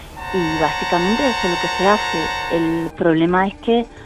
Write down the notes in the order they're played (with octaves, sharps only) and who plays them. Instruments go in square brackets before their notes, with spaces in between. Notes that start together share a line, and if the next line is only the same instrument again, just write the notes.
[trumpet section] C5 C#5 F#5 A5 A#5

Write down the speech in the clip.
y básicamente eso es lo que se hace. El problema es que